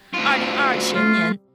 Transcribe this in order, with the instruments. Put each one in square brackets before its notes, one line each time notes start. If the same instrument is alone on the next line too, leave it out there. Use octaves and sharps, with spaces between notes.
[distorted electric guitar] D2 F4
[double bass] A3 [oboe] F4